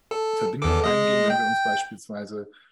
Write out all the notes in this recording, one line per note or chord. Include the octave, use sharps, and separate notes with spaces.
A4
E2 A4 D6
G#3 D#5
G5